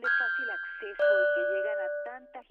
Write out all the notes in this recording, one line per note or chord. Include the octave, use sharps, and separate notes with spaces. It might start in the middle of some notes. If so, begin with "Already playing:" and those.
F6 G6 G#6
D5 F#6